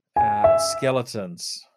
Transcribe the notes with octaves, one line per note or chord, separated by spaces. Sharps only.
G#5
E5